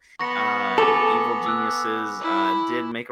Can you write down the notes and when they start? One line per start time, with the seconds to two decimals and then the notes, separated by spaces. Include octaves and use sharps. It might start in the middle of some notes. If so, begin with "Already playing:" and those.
0.20 B3 C#6 A#6 C#7
0.78 A4 G#5 D6 F7
1.44 D6 E6 F#6
2.21 E4